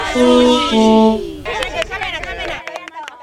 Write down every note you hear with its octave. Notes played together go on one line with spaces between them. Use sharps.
B3
A3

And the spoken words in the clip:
良し